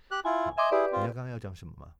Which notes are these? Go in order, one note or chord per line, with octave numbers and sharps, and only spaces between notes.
G4 F#6
E4 F4 G#5
D#5 E5 G#5 C6 D6
E4 G4 G#4 B4 D5
C4 F4